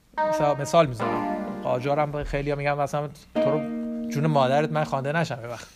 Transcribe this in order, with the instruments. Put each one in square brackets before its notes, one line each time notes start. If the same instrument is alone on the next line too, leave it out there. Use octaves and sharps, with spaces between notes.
[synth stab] D#4
G3 G#3 A#3 D4 F4
[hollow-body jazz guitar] A#3 D#4 D#5